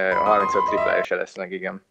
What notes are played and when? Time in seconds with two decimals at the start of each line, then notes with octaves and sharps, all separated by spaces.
0.12 B5
0.26 D#6
0.40 C6
0.54 B5
0.68 D#5
0.77 E5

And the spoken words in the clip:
a 35 triplája se lesznek, igen.